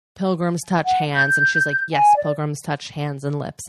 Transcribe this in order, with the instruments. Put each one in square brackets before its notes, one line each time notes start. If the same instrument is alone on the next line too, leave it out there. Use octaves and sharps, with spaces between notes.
[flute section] F#5
G6
G#5
D5